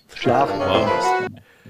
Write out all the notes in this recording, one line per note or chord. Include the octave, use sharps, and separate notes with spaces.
C3 D#3 A#3 F4
G2
C3 G#3 B3 C#4
C3 C#4 E4 C5
F3 G#3 A#3 B4
F#4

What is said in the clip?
Schlaf Ach, wow. Bonus.